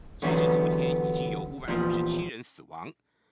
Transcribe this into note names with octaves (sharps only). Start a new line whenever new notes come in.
D3 E3 F#3 G3 B3
E2 A#2 F3 G3